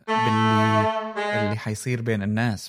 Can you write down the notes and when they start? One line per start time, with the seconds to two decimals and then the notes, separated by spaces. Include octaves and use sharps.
0.09 A3
1.16 G#3